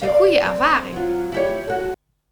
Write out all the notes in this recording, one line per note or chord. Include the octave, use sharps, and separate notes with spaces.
D5 D#5 F5
C4
F#3 F4
E4 G4 C#5
F#4 A4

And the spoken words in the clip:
een goede ervaring.